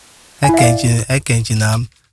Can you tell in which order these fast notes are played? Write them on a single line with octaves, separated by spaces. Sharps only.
G#5 E4 E5 F5 D5